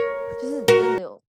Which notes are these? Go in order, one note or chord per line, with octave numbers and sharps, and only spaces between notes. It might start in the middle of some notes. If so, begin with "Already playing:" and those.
Already playing: A#4 C#5
F#4 A#4